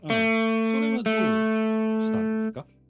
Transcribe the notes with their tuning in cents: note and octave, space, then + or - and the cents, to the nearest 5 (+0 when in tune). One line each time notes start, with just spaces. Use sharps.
A3 +30
A3 +0